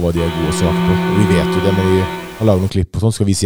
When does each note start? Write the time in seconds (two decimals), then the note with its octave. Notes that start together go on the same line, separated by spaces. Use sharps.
0.17 E2 E3 F3 F#4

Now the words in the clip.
hva de er gode og svake på. Og Vi vet jo det, men vi har laget noen klipp og sånn, skal vise